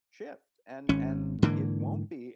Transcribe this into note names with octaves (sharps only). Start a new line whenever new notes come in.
G#1 C#4
G#2 D3 E3 A#3